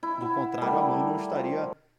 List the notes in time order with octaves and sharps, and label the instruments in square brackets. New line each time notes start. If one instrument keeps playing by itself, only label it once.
[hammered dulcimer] E4
E4 F#5
G3 A3 A#4 D5
F3